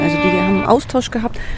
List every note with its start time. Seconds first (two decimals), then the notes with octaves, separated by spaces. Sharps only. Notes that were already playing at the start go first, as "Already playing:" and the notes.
Already playing: D4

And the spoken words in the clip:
Also die haben einen Austausch gehabt.